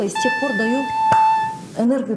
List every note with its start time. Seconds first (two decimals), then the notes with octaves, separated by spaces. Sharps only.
0.15 A5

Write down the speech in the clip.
и с тех пор даю энергию